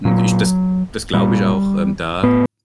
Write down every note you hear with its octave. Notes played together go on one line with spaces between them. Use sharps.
A#2 F#3
A#2 G3
A2 B3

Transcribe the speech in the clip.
ich, das, das glaube ich auch, ähm, da